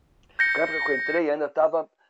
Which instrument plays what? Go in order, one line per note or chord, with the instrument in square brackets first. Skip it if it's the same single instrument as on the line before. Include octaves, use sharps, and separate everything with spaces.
[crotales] G6 A#6 C#7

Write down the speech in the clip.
Na época que eu entrei, ainda estava.